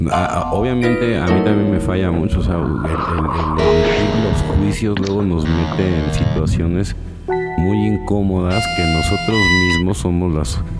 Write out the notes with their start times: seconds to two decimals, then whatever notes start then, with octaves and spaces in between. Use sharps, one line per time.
0.11 D#5 F5 F#5 A5 C6 D6
0.81 D#4 F4 B4 A#6 D7
1.27 F#3 A3 D#4 E4 A#4 C#5
3.59 D#2 G#4 A#4 E5
5.45 D#2
7.28 F#4 F#5 A5 B6
8.51 F5
9.32 B5